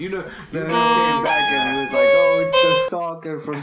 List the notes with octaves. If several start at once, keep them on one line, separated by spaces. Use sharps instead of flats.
A#3
G#5
C#5
C5